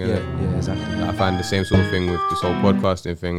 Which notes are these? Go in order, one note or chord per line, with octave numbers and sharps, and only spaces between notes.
E2 C3 F#3
A2 D#4 G6
A2 G5 G#6
G2 D#3 G#3
G4
B2 E3 G3 C4 F#4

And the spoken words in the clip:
Yeah, it? yeah, exactly. Yeah. I find the same sort of thing with this whole podcasting thing.